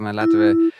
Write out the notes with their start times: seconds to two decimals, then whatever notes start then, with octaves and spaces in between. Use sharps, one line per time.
0.21 E4